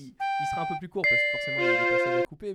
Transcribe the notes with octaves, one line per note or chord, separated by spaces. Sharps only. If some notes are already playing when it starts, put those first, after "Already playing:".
G5
D5 C7
F4 C5